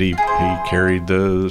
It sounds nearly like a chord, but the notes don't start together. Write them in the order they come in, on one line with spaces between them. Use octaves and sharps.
F4 G#4 E4 C5